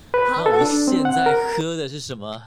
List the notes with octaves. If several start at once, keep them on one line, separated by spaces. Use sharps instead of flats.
B4
A4
D4
C4
F#5
A#4